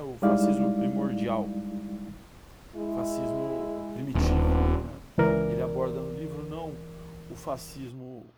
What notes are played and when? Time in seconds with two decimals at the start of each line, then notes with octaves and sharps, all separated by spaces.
0.22 G3 G#3 D#4 E4 D5 F5
2.75 G#3 E4
4.15 D#1 B3 C4 D4
5.18 C#2 E3 A#4 D5